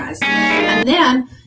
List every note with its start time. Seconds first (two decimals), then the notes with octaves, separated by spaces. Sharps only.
0.22 G3 A#3 C#4 D#4 G#4
0.50 E4
0.60 F4